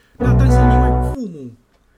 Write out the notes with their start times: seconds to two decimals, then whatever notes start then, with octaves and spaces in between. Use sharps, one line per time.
0.20 B1 B2 B3
0.48 B3